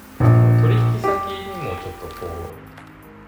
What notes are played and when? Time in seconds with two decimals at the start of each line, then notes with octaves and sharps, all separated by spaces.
0.20 A#1
1.04 G4